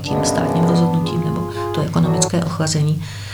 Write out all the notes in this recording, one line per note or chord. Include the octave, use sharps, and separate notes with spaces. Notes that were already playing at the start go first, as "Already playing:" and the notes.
F#2 C#3 G#3 B3 D4
F4 G#4
F4 G#4
A2 F#3 D4 F#4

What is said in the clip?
tím státním rozhodnutím nebo to ekonomické ochlazení,